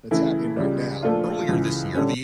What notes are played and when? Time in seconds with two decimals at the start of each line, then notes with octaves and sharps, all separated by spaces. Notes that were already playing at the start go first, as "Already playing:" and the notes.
0.11 C#3 E3 A3 E4
0.56 C#2 C#3 G3
1.03 A#2 F3 A3 D4 F4
1.48 C#2 C#3 E3
1.95 D3 G3 C#4